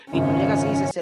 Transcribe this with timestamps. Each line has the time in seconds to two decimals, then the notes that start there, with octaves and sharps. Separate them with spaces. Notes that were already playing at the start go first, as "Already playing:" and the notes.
0.12 G#1 F#2 C#3 F3 C#4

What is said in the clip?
y tú llegas y dices, se